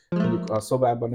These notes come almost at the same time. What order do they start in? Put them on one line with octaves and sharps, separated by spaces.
F3 G#3 A3 A#4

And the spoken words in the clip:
mondjuk a szobában